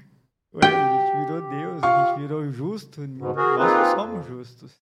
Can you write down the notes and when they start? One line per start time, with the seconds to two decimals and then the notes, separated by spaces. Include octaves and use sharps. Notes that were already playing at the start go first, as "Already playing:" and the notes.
0.62 G4 G5
1.83 F4 F5 C#6
3.18 G#2 B2
3.36 F#4 G#4 A#4
3.58 A#3 C4 D#4 F4 G#4 B4
4.01 F2